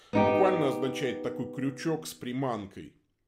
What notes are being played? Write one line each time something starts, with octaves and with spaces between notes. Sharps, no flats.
B3 D#4 G4